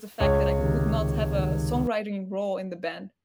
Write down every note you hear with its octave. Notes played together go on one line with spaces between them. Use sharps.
C#2 C#5
C3 D#3
C#2
C3 D#3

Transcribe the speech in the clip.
the fact that i could not have a songwriting role in the band.